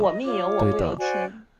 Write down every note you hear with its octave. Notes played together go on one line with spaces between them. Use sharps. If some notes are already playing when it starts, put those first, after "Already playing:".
D#5
F4 C#5 D6
F#4 C5 D5 G#5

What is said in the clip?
我命由我不对的由天，